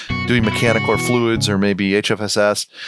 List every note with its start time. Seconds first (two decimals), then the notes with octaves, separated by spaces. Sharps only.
0.10 F#2 B2 F#4
0.39 F#2 B2
0.45 E4
0.52 F#4
0.66 G#2 C#3
0.95 B2 E3
1.36 G#2 C#3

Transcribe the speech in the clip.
doing mechanical or fluids or maybe HFSS,